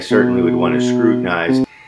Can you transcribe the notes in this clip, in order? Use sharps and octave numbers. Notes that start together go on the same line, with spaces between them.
B2
C3